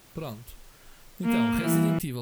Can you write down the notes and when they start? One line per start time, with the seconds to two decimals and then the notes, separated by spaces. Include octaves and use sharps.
1.24 A#3
1.61 E3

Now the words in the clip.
Pronto. Então, Resident Evil.